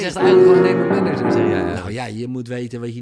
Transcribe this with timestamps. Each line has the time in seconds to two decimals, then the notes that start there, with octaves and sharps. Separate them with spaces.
0.19 C3 F3 A#3 C#4 F#4
0.54 C3 F3 A#3 C#4
0.90 G#1 F#2 D3 G3 C4
1.25 G#1 F#2 D3 G3 C4 F4